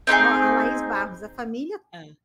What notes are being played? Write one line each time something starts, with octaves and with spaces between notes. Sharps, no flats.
C4 D#4 G4 G#4